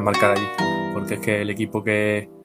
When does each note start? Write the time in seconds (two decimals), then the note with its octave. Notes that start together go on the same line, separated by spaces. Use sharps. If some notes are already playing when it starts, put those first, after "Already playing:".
Already playing: A#2 F#3 A#3 D4
0.14 F#4
0.36 F#4
0.58 G2 E3 G3 B3 E4 A#4